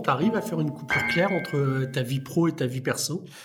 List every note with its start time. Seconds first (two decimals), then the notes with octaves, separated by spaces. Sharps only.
0.22 A#3
0.90 G6 C7 C#7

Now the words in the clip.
Tu arrives à faire une coupure claire entre ta vie pro et ta vie perso?